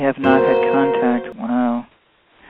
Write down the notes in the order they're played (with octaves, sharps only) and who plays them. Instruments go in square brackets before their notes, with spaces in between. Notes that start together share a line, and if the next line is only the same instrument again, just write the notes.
[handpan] A#3 B3 F#4 [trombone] A#4 [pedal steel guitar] C5